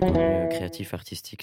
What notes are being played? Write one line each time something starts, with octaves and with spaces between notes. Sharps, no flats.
F#3
E2
E3